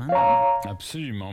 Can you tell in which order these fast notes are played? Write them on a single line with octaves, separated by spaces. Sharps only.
F5 C#5 A#5